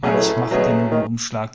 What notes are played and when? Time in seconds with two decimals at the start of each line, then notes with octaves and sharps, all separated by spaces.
0.03 C#3 F#3 A3 C#4 G#4
0.13 B2
0.19 A2
0.35 A2
0.51 B2 F#3 A3 C#4 G#4
0.91 D#3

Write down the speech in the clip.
mal, ich mache den Rundumschlag